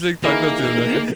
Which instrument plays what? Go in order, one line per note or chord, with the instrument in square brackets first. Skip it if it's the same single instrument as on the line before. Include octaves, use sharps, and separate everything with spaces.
[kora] E3 A#4 [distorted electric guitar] A#3 [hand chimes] D#4 G#4 D#5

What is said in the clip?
sürekli takla atıyorum ben.